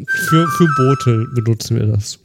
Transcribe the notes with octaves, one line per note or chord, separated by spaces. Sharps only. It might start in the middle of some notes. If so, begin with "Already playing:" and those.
G6
E6
D6
G6
E6